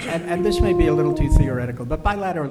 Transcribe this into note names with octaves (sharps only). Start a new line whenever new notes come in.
F4
D#4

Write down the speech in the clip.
and, and this may be a little too theoretical, but bilateral